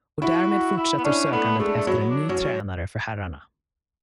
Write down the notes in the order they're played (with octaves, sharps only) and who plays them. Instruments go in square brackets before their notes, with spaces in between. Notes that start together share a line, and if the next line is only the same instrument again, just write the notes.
[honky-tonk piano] E4 [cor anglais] F#4
[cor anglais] F#4
E4
B3
[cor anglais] C#4 [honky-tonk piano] D4
[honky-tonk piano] A3 [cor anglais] B3
[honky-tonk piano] G#3 [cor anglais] A3
[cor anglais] A3
[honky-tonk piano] F#3 [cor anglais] B3
[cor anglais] D4
[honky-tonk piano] F#3 [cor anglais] C#4
[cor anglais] C#4